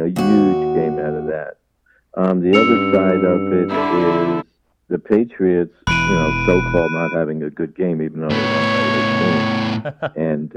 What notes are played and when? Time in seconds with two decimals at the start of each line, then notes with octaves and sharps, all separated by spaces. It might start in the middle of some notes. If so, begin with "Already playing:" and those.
0.16 D#2 F#4
2.53 G2 C#4 C5 E6 C#7 F7
3.69 D3 E4
5.87 E1 E3 B5 F#6 D7 D#7
8.30 A2 B3 C#5